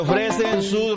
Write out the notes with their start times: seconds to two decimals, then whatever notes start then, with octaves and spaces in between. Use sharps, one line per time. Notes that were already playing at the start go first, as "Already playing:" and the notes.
0.08 G3 C4 G4
0.30 F3 F4
0.45 F4
0.52 E3 G3 E4